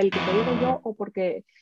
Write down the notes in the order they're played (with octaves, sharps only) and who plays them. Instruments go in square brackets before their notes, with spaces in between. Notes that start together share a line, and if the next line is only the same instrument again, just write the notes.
[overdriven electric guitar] F2 E3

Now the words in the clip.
El que te digo yo, o porque,